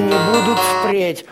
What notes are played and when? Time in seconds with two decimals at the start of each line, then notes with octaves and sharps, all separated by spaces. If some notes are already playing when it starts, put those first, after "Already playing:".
Already playing: G#2
0.12 D#3
0.34 D4
0.57 F#3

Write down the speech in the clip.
не будут впредь